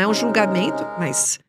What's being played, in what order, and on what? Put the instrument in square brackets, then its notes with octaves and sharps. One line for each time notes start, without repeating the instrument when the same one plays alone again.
[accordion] C3 C#4 D#4 [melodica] G#3 A#4